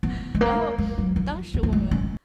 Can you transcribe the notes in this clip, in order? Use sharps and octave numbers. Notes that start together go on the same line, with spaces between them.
B3
G#3
A#3
G#3
F#3
F3
B3
A#3
G#3
C#4